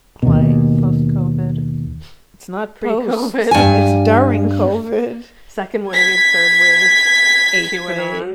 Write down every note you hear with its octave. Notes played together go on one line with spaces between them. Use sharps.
D#2 B2
G2 G#5
G#6 B6